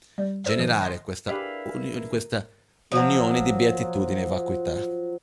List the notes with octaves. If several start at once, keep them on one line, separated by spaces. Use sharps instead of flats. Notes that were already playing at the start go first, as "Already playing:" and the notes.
G3
A4 A#4 C5 D5 E5
G#2 B2 D#3 F3 F#3
D#5 C6
D4 E4 G4 G#4 A#4 B4 F5
F3 F#3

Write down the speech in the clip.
generare questa, uni- questa unione di beatitudine e vacuità.